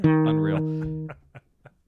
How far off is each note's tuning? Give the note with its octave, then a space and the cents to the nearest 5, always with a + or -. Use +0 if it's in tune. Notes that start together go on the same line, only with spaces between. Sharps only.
D#3 +10